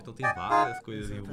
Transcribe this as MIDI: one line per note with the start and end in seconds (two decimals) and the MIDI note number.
0.23 0.31 74
0.23 0.31 75
0.23 0.31 79
0.23 0.31 80
0.35 0.48 78
0.50 0.63 63
0.50 0.63 65
0.50 0.63 68
0.50 0.63 77
0.64 0.78 78